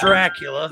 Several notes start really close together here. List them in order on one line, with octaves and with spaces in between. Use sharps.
G6 G7 F6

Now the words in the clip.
Dracula.